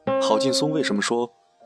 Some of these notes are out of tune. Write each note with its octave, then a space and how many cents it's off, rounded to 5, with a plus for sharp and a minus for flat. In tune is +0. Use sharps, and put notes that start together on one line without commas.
C4 +45